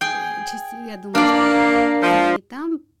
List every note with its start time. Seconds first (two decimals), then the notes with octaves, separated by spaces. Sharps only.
0.01 G#4 G5
1.15 A#3 D4 D5
2.02 F3